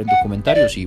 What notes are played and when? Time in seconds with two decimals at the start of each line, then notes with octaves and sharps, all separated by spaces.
0.08 F#5
0.47 E5
0.54 D5